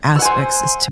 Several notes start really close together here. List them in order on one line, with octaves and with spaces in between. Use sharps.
E6 F#5 G#5 C5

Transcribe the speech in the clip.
aspects is to